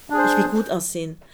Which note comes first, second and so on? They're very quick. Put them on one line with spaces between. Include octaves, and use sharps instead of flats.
D4 G#4 C5